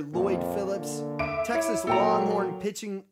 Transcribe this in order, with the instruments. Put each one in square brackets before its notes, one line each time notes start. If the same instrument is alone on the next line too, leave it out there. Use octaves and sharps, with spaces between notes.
[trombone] F2 [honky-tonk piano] A#2
[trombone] D3
[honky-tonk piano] E5 D6 D7
[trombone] E4 [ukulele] C#5
[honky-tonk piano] A#2 [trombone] F#3 [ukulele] A4 G5 A#5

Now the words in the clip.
Loyd Phillips, Texas Longhorn pitching